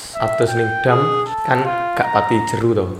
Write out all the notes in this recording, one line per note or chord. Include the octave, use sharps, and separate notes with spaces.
E5
G5
G#4
A4
F4
A#5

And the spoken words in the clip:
atus ning dam kan gak pati jeru to.